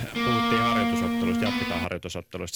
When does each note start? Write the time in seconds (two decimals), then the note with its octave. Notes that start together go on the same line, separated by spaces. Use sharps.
0.16 A#3
1.46 B3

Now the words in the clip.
puhuttiin harjoitusotteluista, jatketaan harjoitusotteluista.